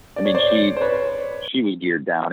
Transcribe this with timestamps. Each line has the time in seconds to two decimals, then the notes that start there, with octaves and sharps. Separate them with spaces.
0.16 D5
0.25 C#5
0.34 C5 D5
0.77 C5
0.81 B4 C#5